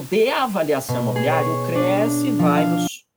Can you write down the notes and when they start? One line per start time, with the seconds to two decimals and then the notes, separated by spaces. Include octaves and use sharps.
0.89 B2
1.16 G#4
1.31 C#5
1.75 D4
2.39 F3
2.57 F5